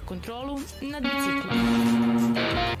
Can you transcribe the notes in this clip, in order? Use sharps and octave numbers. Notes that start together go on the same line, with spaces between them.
C#4
B2 A#3
E4 G4 A#4 C5 D#5
A#2 F4 F5